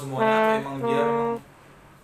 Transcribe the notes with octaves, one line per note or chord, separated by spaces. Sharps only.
A3
A#3